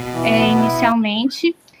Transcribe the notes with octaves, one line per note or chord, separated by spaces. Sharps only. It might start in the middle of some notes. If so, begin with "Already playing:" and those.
Already playing: B2
E3
B3
E4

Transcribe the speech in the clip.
é, inicialmente,